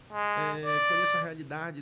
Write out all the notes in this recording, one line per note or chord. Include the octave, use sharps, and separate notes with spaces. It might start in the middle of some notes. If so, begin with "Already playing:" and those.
G#3
D5